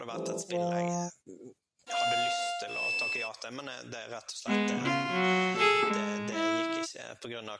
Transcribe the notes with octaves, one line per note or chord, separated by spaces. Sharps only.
E3 F3 G3 A3 C#4 C5
F3
F5
E7
G#3 B3
C#3 F4
F#3
G#4 A4
G#3
E4